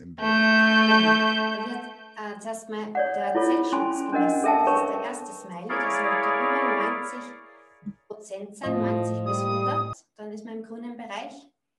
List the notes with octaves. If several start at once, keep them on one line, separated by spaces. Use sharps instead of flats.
A3 G6
C#5 D5 F#5
E4 F4 A4 C#5
C#4 G#5 C6
C#4 D4 A#4 D#5 F#5
A4 A#4 E5 G5 A5
A#4 B4 C#5 C#6
E4 G#4 A#4 C#5 D5 F5
A2 F3 D#5
G3 D#6